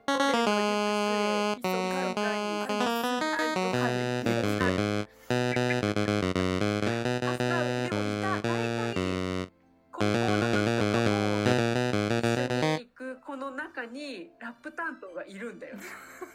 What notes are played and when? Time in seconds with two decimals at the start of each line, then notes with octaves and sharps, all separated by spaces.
0.08 C#4
0.20 C#4
0.34 A#3
0.47 G#3
1.64 F#3
2.17 G#3
2.69 G#3
2.80 B3
2.86 A#3
3.04 B3
3.21 D#4
3.39 D#4
3.56 F#3
3.73 B2
4.26 A#2
4.43 G#2
4.61 F#2
4.78 G#2
5.30 B2
5.56 B2
5.82 G#2
5.95 G#2
6.08 G#2
6.22 F#2
6.35 F#2
6.61 G#2
6.83 G#2
6.87 A#2
7.05 B2
7.22 B2
7.40 B2
7.92 G#2
8.44 A#2
8.96 F#2
10.01 G#2
10.14 A#2
10.27 G#2
10.41 A#2
10.53 G#2
10.67 A#2
10.80 G#2
10.93 A#2
11.06 G#2
11.46 B2
11.58 A#2
11.75 B2
11.93 G#2
12.10 A#2
12.23 A#2
12.36 B2
12.50 B2
12.62 D#3